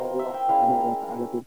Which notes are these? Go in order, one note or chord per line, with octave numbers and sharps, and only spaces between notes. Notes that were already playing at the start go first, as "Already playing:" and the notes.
Already playing: F3 C4 E4 A#4 C5
E5
G5
G#3 C#4 E4 F5